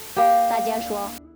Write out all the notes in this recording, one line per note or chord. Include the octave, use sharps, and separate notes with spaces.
A#3 G4